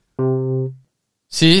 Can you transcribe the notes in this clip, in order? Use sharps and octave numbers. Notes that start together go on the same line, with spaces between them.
C3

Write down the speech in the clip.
Sí.